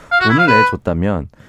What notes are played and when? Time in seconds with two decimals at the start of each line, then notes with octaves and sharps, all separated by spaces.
0.11 F5
0.21 F#4
0.30 E4
0.39 F5
0.48 B4